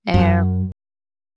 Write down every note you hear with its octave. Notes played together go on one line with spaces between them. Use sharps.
F#2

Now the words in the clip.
Euh...